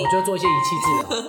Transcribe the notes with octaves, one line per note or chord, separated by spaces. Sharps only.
A#5
C6
C6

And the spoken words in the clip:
我就做一些仪器治疗，